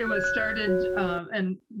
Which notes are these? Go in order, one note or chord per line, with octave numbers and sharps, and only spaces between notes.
F#4 C#5 F#6
G#6
F#6
F#4 C#5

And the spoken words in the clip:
It was started um, and